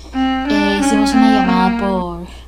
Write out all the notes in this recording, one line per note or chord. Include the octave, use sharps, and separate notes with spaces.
C4
D4
C#4
C4
A#3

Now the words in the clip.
eh, hicimos una llamada por